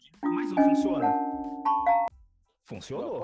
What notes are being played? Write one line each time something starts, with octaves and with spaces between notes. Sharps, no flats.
D4 E4 F4 D#6
C#4 D4 D#5 G#5
A#4 C#5 F#5 A5
A5 B5 C#6
F5 A#5